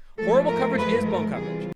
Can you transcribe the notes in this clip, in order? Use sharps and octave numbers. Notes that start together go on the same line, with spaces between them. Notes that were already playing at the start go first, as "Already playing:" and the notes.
G#2 F3 A3 A4
A#4
B4
A#4
C3 E3 G3 C4 F4 G#4